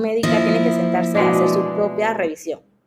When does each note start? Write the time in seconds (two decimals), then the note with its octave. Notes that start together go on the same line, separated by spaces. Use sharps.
0.23 F3 A#3 E4 D#5
1.15 B2 G#3 D4